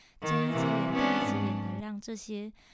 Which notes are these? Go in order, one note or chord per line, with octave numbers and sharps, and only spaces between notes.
D#3
C3 E3 A#3
B3 C#4 D4
G#2